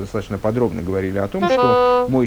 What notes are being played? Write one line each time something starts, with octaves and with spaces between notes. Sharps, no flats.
F4
C4
B3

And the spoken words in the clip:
достаточно подробно говорили о том, что мой